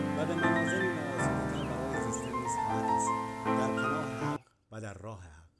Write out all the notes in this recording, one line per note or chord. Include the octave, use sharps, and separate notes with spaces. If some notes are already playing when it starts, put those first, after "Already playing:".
Already playing: G2 D3 F3 C4
G6
A2 F3 C4 A6
A#6
G6
A6
D2 C3 D#3 G3 A6
A#2 A3 C4 A6
C6
A#5
A5
A2 A3 C4 G5
A5
A#5
C6
A2 A3 C4
F6
D#6
D3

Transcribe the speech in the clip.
و به منازلی ناآسوده تر برای زیستن نیز خواهد رسید. در پناه حق و در راه حق.